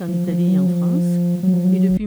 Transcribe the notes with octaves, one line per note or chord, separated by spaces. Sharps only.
F3
F3
F#3
F3
F#3
F3
F#3